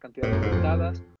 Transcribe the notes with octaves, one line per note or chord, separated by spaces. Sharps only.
A2
F#2
G#2
F2